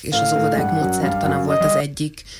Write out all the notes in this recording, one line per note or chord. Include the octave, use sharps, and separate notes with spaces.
A2 A3 F5
A2 A3
G#3
G2 G3 F#5
F#2 F#3
G2 G3 F5
F#2 F#3
D#5
G3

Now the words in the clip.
és az óvodák módszertana volt az egyik